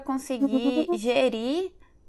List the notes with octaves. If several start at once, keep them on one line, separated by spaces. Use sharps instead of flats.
C#4
C4
C#4
D#4
F4